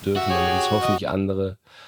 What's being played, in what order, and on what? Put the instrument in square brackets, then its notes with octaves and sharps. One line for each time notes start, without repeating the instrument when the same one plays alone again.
[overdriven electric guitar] F#4 [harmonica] E5
[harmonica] G4 G#4 C#5
D#5